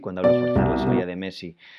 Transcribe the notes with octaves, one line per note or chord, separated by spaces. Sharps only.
B2 D5
C2
B2